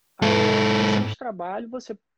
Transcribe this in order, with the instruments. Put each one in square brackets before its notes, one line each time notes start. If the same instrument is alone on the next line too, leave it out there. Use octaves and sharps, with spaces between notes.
[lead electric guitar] G#2 A4